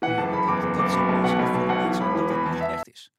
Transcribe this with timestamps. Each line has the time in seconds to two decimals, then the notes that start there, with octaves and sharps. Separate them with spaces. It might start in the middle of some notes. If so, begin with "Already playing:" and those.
0.02 E3 F#5
0.18 F#1 A5
0.33 F#1 B5
0.48 E2 D6
0.63 F#1
0.79 F#1 D6
0.94 B2 B5
1.09 B1 A5
1.24 B2 F#5
1.39 B1 B5
1.54 B2 A5
1.69 B1 F#5
1.85 E3
2.00 E1 B5
2.15 E3 B5
2.30 E2 B5
2.46 E2 A5
2.61 E5